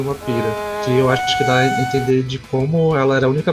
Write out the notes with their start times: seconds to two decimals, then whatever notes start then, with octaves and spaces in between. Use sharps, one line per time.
0.24 G#3
1.11 F#5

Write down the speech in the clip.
uma pira que eu acho que dá a entender de como ela era a única